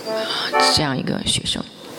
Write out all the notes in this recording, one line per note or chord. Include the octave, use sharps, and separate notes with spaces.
A3
C4 F#4 A4 D5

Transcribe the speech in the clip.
这样一个学生。